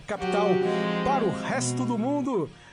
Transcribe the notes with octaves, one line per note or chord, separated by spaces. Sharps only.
F#3 F#4 G4
F3 G#3 C4
B2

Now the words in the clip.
capital, para o resto do mundo,